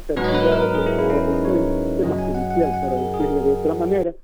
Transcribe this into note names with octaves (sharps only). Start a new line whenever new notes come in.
G#2 F#3 B3 B4
D#5
C#5
B4
A#4
B4
A#4
A#4
G#4
E4
E4
C#4
D#4
C#5
F#2 C#3 F#3 D#5
G#5
F#5
F#5
G#5
F#5
G#4
A#4
G#4
A#4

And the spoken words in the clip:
cantidad de, o el sistema judicial, para decirlo de otra manera,